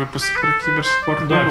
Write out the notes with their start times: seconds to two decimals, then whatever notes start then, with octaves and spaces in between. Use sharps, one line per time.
0.21 G4
0.36 B4
0.42 A4
0.62 B4
0.83 C5
1.03 D5
1.31 C5